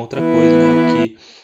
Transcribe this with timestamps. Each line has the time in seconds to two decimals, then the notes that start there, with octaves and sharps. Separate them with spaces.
0.16 E3 B3 E4 B4